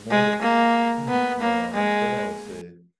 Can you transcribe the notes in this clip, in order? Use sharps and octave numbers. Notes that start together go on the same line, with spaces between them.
G#3
A#3
B3
A#3
G#3